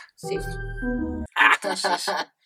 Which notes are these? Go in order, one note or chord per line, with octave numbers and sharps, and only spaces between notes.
E3 G4
D#1 G6
B3
D2 D#4
D#2